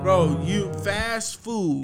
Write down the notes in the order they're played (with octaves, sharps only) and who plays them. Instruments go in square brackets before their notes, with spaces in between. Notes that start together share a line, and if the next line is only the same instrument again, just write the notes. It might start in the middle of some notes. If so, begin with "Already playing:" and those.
Already playing: [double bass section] F#2 C#3
E3
G2 D#3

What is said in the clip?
bro. You fast food.